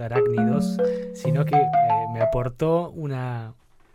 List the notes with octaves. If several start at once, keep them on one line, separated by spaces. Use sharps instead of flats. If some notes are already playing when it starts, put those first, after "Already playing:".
G#4
A3
F#3
B4
D#3
F#5
F5
A5
E5